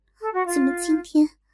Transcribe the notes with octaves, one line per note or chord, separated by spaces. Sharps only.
A4
F#4
F4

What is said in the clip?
怎么今天